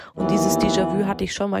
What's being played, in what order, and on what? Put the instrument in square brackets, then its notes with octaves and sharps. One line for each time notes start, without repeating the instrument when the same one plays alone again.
[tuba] D#2 [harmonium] E3 [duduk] B3